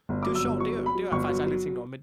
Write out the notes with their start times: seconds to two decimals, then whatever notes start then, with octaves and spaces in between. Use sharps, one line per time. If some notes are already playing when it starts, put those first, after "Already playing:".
0.09 G1
0.23 D6
0.26 F#3
0.35 E6
0.44 G1
0.60 F#3 C#6
0.78 F#3
0.86 B5
0.95 F#3
1.12 G1 C#6
1.29 F#3
1.46 F#3